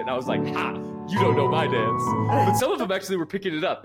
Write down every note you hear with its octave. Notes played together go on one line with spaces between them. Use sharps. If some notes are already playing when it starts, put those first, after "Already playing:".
Already playing: A3 A5
D3 F#3 A3
B2 F#3 A3 B5
B5
C#6
A2 E3 A3 B5
G#5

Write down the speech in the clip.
And I was like, ha, you don't know my dance. But some of them actually were picking it up.